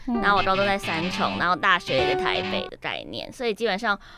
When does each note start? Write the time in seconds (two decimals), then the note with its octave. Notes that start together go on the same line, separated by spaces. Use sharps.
0.15 G4
0.37 A2
0.54 C3
0.60 A#2
0.83 A2
0.92 G2
1.02 F#2
1.12 G2
1.88 C3
1.98 D3 F#4
2.35 F#2
2.43 G2